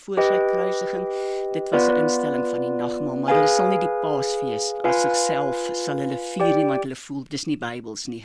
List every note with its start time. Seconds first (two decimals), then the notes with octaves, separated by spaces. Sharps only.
0.17 G4 B4 D#5 G5
1.73 B3 F4 B4 D5
3.28 G#4 B4 F5 G#5
4.84 F4 B4 F5 G#5
6.40 G4 D5 G5